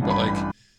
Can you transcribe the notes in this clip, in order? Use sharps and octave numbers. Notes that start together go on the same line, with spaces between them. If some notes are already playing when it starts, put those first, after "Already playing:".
Already playing: A1 G2 E3
B5